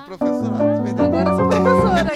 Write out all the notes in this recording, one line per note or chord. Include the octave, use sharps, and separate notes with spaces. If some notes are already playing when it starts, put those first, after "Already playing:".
B3 D4 D5
A2
A2 D4 D5
B3
F#2 D4 D5
E4 E5
F#3
D5 D6
F#2 C5 C6
D5 D6
F#3
C5 C6
C2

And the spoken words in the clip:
professorado, você perdeu. Agora eu sou professora,